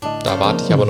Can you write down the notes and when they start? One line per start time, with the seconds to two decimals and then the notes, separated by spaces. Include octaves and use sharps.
0.02 A2 D3 D4 D#5
0.26 C#3 F4 C5
0.43 C#3 F3 A#3 C4 D#4
0.63 F#3